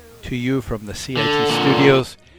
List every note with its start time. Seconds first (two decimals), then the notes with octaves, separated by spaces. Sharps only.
1.17 D3
1.49 A#2 D3